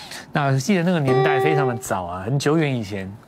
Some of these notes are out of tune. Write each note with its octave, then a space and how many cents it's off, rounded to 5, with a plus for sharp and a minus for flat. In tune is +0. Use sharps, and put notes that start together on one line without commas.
G4 -20